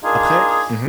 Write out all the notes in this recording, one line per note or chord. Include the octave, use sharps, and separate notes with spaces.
A#3 D4 D#4 F4 G#4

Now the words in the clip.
Après, mhm.